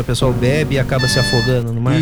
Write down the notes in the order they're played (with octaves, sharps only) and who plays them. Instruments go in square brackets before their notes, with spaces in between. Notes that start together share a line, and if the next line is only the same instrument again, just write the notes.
[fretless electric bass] G1 B2 [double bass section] C#2 F#2 A#3
[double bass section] G2 A#2 G3 [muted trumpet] A5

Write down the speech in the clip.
O pessoal bebe e acaba se afogando no mar.